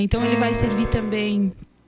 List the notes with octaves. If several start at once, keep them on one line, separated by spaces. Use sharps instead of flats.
A2 A3 A#3
B2 D3